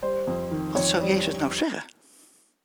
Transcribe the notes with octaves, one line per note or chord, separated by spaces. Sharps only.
G3 C5
F2
D#3
F2 C#5
G3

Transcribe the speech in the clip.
wat zou Jezus nou zeggen?